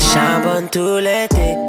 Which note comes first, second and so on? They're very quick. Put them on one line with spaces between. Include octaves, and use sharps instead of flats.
D#3 A3 A#3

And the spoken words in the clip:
Charbonne tout l'été.